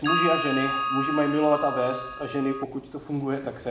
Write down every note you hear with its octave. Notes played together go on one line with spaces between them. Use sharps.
C#6 D#6 G#6 F7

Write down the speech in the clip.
Muži a ženy, muži mají milovat a vést a ženy, pokud to funguje, tak se